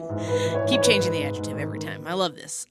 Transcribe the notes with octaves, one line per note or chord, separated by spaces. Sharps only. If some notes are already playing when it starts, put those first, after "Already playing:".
Already playing: E3
G#2
G#2 B4
E3
C#5
G#2
C#5
D#3 B4
G#2
G#2
G#2
D#3
D#3